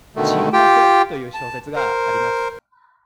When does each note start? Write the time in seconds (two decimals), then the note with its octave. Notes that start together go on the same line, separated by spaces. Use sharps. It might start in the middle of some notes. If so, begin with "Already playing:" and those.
0.16 B2 D3 D#3 A3
0.53 F4 G4 G5
1.34 A5
1.75 A#4 C5